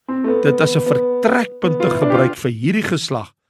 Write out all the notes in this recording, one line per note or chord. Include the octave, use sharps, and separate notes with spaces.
C4
A3
B3
B3
B3
B3
F4
E4
D4
G4
F4